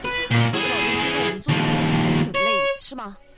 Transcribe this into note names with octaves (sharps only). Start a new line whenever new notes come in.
B4
A#2 A#3
E4 G#4
D#2 F3
C#5